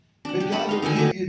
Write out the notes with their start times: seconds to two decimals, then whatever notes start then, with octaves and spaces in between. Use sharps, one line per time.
0.25 D4 F#5
0.40 G4
0.52 B4 F#5 A5 B5
0.69 D#4 F5
0.82 D3 D#3 A4 G#5
0.96 D#4 F#4 G4 A4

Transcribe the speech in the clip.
But God will give you